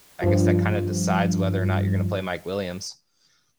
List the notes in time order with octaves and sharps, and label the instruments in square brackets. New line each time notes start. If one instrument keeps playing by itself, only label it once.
[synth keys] G2 F3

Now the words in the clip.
I guess that kind of decides whether or not you're going to play Mike Williams.